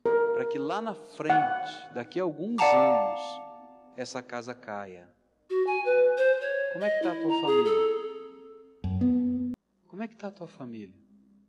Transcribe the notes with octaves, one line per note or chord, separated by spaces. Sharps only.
A#4
F#5
D5 F5 F#5 A5 A#5 D6
F#4
G#5
B4
C5
C#5
D#5
E4
A#5
G#4
A4
F#2
B3